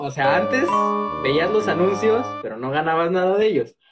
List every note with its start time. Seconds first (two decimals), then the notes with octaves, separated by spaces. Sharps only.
0.24 G#2 D4 C#5 D5
0.68 G#3 B5 C#6
1.08 D#2
1.60 G#2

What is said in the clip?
O sea, antes veías los anuncios, pero no ganabas nada de ellos.